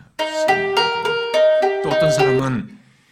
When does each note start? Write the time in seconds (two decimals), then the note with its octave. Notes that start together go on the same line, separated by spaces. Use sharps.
0.19 D#4
0.48 G4
0.77 A#4
1.05 A#4
1.34 D#4
1.62 G4
1.91 D#4
2.19 G4